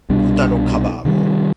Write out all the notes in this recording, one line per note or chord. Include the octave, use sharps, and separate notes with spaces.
C2 B2 G3 D4
C3 D#3 G3